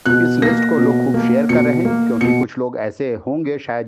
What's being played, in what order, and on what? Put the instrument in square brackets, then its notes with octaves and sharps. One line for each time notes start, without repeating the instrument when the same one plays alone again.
[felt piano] B2 F#6
A#3 A#6
B2
A#3
B2 C#7
A#3
B2 C#7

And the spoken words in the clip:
इस लिस्ट को लोग खूब शेयर कर रहे हैं, क्योंकि कुछ लोग ऐसे होंगे शायद